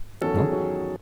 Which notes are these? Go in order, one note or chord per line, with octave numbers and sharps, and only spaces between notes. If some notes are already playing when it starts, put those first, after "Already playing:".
E2 D#3 F#3 C#4 A4
G#4
E2 D#3 F#3 C#4